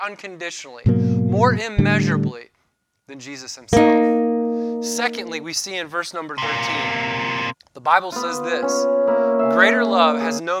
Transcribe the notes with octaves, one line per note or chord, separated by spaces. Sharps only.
G#2 B2 F#3 A#3
A2 D3 G3
A#3 D#4
C3 A#3
B3 F4
C#4
A#3 E4
E5 F5 G#5
G#4